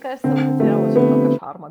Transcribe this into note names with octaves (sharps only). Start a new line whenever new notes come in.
D3 C4
F3 A3 C4 G4 B4
D3 B3